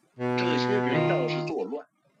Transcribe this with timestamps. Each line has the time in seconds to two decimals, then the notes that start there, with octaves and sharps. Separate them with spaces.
0.20 B2
0.90 D#3 F4